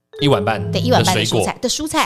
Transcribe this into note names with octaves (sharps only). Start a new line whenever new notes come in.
A4
G#2 G#4
G#3
G#2
E3
G#2
G#3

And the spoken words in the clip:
一碗半，对，一碗半的蔬菜的蔬菜。